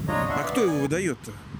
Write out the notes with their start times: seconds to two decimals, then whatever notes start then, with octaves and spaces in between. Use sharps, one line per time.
0.08 D4 F4 C#5 D#5 A#5
0.29 D4 E5 F#5 C6
0.43 B3 D5
0.67 G#5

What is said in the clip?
А кто его выдает-то?